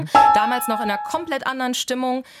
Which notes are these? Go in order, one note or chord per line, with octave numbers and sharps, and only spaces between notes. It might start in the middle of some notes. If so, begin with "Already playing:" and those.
G#5 A5 E6